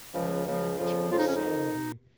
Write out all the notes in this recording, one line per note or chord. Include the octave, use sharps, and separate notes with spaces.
C#2 C#3 F3
C#2 C#3 F3
F2 C#3 F3
F2 C#3 F3 F4
D#4
C#4
D#4
F2 D#3